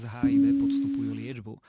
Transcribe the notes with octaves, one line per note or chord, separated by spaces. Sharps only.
C#4